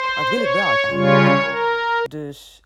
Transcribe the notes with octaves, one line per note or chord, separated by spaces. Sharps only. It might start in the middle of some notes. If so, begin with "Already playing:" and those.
Already playing: C5
C#5
C#3 G3 C#4 F4 C#5
A#4